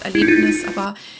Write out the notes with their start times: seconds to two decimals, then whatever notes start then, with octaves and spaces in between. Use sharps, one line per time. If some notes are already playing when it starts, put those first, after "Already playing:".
0.15 E4
0.22 D#4
0.28 F4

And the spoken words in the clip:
Erlebnis, aber